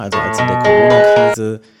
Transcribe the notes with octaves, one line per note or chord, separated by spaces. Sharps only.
A2
B2
G#3
B4
A#3